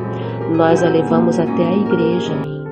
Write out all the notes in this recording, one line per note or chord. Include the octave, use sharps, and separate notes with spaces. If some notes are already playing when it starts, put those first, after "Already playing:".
Already playing: F#2 E3 G#3
A#4
B4
A#4
G#4
F#2 D#3 F#3 F#4
E4
D#4
B3
A#3
C#4
G#2 D#3 G#3 C#4
D#4
F#4
A#4
A#4
G#4
C#3 E3 G#3